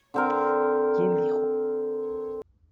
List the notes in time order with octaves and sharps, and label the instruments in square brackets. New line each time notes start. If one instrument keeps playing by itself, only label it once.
[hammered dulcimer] D3 C4 A#4